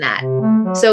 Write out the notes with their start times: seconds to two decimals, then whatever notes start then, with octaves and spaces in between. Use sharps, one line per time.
0.19 C3
0.41 A3
0.64 F#3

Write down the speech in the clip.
that. So